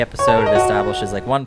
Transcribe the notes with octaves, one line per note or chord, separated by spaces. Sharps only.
C#5
A5
A#4
D#5
F#4